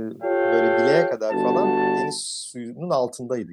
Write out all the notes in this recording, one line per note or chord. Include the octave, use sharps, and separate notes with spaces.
F4 G4 A4 C#5 F5 G5
G1 F#4 A5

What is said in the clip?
böyle bileğe kadar falan deniz suyunun altındaydı.